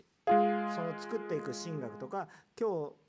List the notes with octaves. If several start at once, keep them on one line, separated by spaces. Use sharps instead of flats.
G#3 F4 G#4 F5